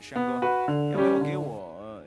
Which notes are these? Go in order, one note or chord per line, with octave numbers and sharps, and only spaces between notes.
B3
F#4 B4
D3
G3 C#4 G4
D3